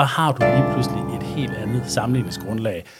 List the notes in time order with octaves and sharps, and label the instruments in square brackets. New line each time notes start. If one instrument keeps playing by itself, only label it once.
[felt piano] D#1 C#2 [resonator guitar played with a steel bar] D4 F4 [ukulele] D5 E5